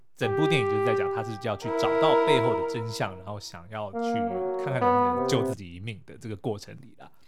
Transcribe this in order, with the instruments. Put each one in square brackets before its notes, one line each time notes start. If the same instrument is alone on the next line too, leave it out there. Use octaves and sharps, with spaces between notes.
[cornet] G4
[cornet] E4 [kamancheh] A#4
[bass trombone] A#3
F#3
B3
C3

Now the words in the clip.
整部电影就是在讲，他是要去找到背后的真相，然后想要去看看能不能救自己一命的这个过程里啦。